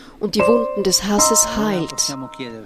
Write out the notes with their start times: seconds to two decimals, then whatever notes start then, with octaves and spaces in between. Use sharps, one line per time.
0.39 C5 D5 C6 E7
1.18 D#5 A#5 C6 E6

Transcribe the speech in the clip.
und die Wunden des Hasses heilt.